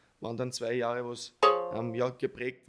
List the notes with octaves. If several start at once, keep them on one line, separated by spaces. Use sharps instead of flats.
F3 G#4 C#5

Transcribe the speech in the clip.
waren dann zwei Jahre, was ähm, ja, geprägt